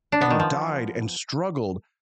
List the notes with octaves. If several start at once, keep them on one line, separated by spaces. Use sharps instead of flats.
D4
B3
D#3
F3